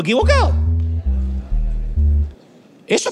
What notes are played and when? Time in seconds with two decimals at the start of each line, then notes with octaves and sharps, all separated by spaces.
0.22 D#2
0.66 E2
1.05 C2
1.51 D#1
1.96 D2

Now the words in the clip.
equivocado. Eso